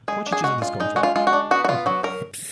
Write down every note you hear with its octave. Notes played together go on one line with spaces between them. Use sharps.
G#3 G#4
D4
G#4
G#3 F#4
G#3 F4
G#3 D#4
G#3 F#4
F4
G#3 F4
F#4
D4
B3 F#4
F#4
B3 F4
F#3 F#4
F#3 A#4